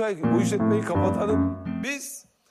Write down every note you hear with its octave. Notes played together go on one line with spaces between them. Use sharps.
A#2 F3 A3 C4
A2
G2 F3 A3 C4
F#2
F3 A3 C4